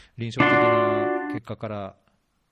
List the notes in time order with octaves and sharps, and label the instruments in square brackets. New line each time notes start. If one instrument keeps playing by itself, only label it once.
[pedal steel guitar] D4 F4 F#4 D5 C6